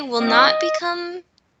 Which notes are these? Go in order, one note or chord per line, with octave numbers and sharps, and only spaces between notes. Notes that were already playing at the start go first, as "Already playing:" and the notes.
A#2 F#3 C4 D#4 D#5